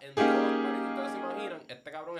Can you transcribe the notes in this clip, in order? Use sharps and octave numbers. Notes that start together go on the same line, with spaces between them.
A#3 C#4 D#4 G4 G#4